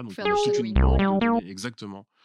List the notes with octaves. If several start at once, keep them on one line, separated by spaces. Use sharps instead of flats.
G#4
C2
G3
A#3